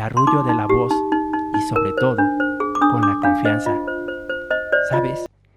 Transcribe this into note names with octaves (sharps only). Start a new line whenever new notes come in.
C6
D#4 D6
D#4
G4
D#4
D#4
D#4
D#4
A#4
C5
D4
C5
G#4
D6
D4 D#6
D4 D6
D4 F5
C5 D#5
F4 D#5
C5
C5
C5
C5 D#5
C5 D5
F4 D#5